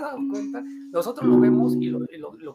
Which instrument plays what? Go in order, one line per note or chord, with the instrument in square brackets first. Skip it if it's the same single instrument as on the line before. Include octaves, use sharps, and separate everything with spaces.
[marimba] C#4
C#3 B3 D#4 F4 F#4